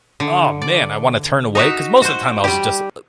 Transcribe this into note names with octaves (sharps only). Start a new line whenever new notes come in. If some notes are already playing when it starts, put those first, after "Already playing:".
D3
D5
D#4 F#4 E5
F#4 C5
G3 G4